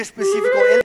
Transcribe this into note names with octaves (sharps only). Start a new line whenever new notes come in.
G4
G#4
B4
C5
B4